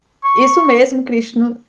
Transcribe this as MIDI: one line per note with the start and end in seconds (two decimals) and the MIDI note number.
0.24 0.73 85